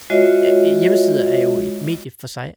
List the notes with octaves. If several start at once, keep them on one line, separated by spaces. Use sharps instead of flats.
G#3 F4 F#4 C#5 D#5 E5